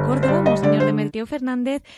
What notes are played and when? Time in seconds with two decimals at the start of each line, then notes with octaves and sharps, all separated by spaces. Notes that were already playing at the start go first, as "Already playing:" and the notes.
Already playing: G1
0.23 C5
0.28 G3 D5
0.46 D#5
0.62 D3 D5
0.80 C5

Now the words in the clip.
Córdoba, Monseñor Demetrio Fernández,